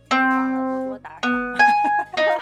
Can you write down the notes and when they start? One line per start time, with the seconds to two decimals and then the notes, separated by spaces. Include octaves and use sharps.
0.11 C4
1.23 B3
1.59 G#5
2.17 D#4